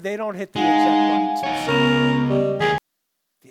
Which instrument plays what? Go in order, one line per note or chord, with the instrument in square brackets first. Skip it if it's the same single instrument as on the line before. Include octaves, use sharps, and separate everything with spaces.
[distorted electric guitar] G#3 [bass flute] D#4 [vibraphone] F5 F#5 G#5
[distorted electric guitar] D#4 C#5
[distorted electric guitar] C#2 [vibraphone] B3 C#6 [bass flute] C#4 [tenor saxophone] A#4
[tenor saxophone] G3 [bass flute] D#5
[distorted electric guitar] D#2 A#3 [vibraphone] F#3 [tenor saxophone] G#4